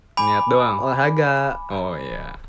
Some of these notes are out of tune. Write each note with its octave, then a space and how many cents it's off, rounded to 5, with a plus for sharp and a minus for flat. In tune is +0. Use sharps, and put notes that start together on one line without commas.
G#5 -10 B5 +0 D6 +0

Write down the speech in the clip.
Niat doang. olahraga Oh iya.